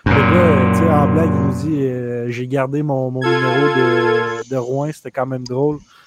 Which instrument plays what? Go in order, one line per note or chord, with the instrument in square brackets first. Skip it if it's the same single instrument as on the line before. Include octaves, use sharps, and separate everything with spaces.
[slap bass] F#2 A#2
[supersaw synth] F4 A4 G#6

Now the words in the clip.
Le gars, euh, tu sais, en blague, il nous dit euh, J'ai gardé mon, mon numéro de, de Rouen, c'était quand même drôle.